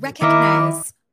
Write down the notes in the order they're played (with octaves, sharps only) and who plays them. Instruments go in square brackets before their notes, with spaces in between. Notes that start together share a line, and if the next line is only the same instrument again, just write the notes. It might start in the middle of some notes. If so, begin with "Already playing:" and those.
[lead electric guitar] D#3 D#5 [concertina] A#3 A#4 E5 [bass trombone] E4 [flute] D6